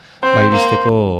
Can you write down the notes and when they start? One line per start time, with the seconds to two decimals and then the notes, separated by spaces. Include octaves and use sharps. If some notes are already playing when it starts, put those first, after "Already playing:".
0.22 C4 C5
0.52 A#3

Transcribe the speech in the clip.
ba iristeko